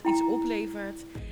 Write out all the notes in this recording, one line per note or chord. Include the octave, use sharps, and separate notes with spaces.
E4 G5 A#5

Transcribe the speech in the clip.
iets oplevert.